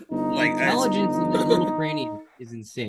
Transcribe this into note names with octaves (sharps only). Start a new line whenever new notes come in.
G1 D#4